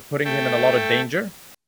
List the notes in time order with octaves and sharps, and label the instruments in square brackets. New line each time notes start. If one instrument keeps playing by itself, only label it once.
[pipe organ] A3 A4 G5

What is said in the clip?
putting him in a lot of danger.